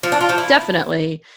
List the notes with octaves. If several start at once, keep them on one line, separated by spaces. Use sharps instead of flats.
F3
D4
F4
F3
E4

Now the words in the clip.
Definitely.